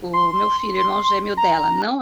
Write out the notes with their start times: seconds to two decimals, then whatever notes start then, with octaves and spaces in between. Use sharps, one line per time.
0.13 C6
0.75 C6
1.37 A#5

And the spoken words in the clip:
o meu filho, irmão gêmeo dela, não